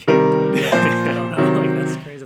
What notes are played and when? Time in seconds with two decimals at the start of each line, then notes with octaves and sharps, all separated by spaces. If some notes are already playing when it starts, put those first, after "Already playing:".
0.08 C3 D#3 G3 A#4
0.72 A#2 F3 C5
1.37 C3 D#3 F#3